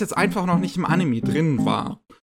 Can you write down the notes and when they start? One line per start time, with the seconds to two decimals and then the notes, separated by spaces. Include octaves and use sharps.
0.18 F3 C4
0.53 F3 G#3 C#4
0.88 D#3 G#3 C4
1.23 C#3 G3 C4
1.58 D#3 G#3 C4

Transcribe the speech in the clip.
jetzt einfach noch nicht im Anime drin war.